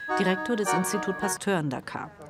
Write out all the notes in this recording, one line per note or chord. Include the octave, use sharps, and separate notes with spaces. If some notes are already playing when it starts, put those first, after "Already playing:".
Already playing: G#6
D#4 F#4
D#4
F#4 A#4 D5 G5
D#4
F#4 A#4